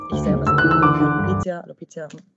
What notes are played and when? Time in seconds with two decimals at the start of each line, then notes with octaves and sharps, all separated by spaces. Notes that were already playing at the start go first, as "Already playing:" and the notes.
Already playing: D6
0.12 D2
0.29 C#3
0.46 D2 E6
0.58 F#6
0.64 E3
0.71 E6
0.82 D3 D6
1.00 D3
1.18 G2